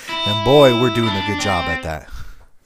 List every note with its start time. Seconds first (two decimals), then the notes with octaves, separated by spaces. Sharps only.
0.09 E4
1.03 E4
1.07 D4
1.40 C4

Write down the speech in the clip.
And boy, we're doing a good job at that.